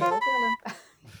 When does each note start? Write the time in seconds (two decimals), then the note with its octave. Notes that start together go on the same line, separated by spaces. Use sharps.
0.01 F4
0.11 A4
0.21 B5